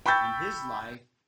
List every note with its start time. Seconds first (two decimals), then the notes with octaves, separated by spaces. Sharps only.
0.06 G5 B5 C#6 E6 G6 A6